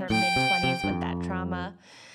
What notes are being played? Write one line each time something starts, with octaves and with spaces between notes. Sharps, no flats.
A2 G5
C3
C3
G2
F2